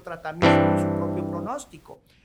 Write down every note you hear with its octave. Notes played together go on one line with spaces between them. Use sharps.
G2 E3 C4 D4